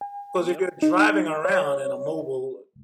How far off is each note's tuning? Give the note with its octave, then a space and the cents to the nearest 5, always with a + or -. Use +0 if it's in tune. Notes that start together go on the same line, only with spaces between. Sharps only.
G#5 -45
D#4 -15
C#5 +10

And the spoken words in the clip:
Because if you're driving around in a mobile